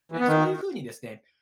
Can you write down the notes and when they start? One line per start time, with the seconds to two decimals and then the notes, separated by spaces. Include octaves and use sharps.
0.12 E3
0.20 B3
0.27 D#3